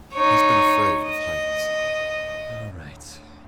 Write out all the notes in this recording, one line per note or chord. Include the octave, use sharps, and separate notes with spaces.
D#4 C#5
D#5